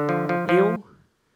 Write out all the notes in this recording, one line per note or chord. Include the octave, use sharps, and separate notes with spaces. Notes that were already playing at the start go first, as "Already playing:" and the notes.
Already playing: D3
F3
F3
F3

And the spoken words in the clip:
Eu